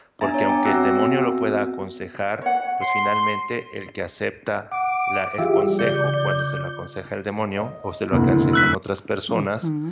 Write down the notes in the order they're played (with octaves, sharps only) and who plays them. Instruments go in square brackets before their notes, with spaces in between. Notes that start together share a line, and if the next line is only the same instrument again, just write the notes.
[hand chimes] B3 D4 E5 G#5 A#5 A6
C#5
G5 G#5 D6
B3 C4 F#4 E5 E6 A#6
[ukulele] C#5 F#5
[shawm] C6
[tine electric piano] F#5 [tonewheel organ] D6
[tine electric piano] E3 G#4 [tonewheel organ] F4 G4 E5
[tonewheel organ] G3
[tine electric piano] C#3 F4 C#7 [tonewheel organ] D5 G6
[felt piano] D#5
F1 D2 E4
[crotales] E6 F#6 B6